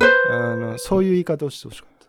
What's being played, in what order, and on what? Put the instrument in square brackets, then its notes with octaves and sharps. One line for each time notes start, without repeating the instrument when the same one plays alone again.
[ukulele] B4 C5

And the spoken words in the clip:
あのそういう言い方をしてほしかった。